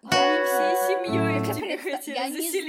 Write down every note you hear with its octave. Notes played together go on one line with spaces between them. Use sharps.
F#4 B4 C#5 F#5
F#2 A2 A3